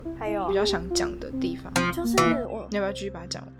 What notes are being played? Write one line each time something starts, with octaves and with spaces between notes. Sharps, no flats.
E4
E4
G4
G#4
G4
F4
C4
F3 C4
A#3
E3
A#3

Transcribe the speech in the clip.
还有比较想讲的地方？就是我你要不要继续把它讲完？